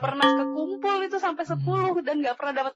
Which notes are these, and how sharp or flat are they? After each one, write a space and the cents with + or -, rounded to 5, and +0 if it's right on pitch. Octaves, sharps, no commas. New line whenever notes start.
C#4 +0 C5 -5 D6 +0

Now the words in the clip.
pernah kekumpul itu sampai Hmm. 10 dan nggak pernah dapat